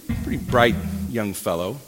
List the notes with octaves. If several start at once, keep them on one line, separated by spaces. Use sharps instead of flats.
D1 A#1 F#2 A#3
E1 G#2 B2 F#3
E2 E3 G3 G#3